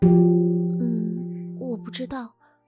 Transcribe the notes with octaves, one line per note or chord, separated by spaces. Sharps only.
F3 F#3 G4